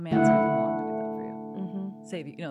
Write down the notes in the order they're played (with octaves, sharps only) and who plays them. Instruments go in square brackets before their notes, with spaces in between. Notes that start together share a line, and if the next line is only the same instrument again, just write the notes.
[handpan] D3 A3 E4 F#5